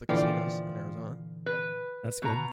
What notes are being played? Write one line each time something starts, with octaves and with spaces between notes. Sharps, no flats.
A#2 D3 E3 F3 D5 G5
B4
B2 A#5